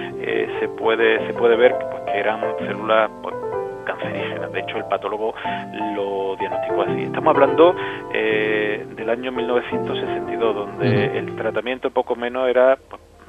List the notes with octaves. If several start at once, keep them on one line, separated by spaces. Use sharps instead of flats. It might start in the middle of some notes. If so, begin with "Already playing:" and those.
Already playing: C3 G3 F4 G4
G4
F4
G4
A4
G4
G4
F4 A4
G4 B4
B2 G3 A4 C5
G4 B4
A4 C5
F5
C5 E5
D5 F5
A4 C5
B2 G3
B4
A4
G4 B4
A2 E3 G3 C5
D5
A4 C5
C5
B4 D5
D5 F5
E5 G5
B2 G3 F5 A5
F5 A5
A5
E5 G5
F4 A4
C3 E3 G3 G4
F4
G4
G4 B4
F4 A4
G4
G4
C3 F3 G4
F4
G4
F4 A4
F4 A4
B2 G3 F4 A4
G4
F4
F4
G4
F4
G4
A2 F3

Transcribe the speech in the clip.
eh, se puede se puede ver que pues que eran células pues, cancerígenas. De hecho, el patólogo lo diagnosticó así. Estamos hablando eh, del año 1962, donde el tratamiento poco menos era pues,